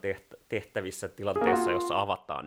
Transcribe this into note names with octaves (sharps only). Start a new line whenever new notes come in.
G#4
A#3
F#4
F4